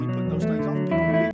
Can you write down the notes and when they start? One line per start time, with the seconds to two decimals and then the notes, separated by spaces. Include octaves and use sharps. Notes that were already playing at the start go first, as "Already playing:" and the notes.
Already playing: B2
0.09 F#3
0.25 E2
0.42 A3
0.59 D3
0.75 F#3
0.91 E2 E4
1.08 A3
1.14 E4